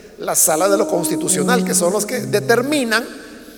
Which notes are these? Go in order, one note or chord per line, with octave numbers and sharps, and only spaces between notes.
D#4
F#3
G#3
C3